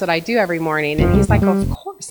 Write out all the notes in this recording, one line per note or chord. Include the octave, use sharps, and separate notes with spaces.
F#1 F2 F3
C2 G3
D#2 A2
G3
F1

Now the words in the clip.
what i do every morning. And he's like of course